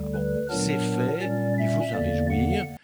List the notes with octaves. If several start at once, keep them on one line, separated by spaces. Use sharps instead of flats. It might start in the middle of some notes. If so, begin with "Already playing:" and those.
Already playing: D2 D3 G3
B4
A#2 F#3 B3 D4 A#4
A#2 G3 C#4 D5
E5
E2 D3 A#3 D5
F#5